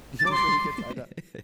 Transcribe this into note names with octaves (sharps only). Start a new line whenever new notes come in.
A6
D6
C6